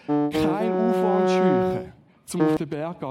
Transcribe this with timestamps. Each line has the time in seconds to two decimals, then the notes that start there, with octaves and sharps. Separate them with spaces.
0.08 D3
0.34 D#3
0.60 F#3
2.40 D#3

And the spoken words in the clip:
keinen Aufwand scheuchen, um auf den Berg zu gehen.